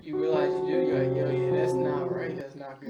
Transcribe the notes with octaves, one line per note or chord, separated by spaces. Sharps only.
F#4
F3
F#4
C4
C3
C4
F#4
F3
C4
F3
F3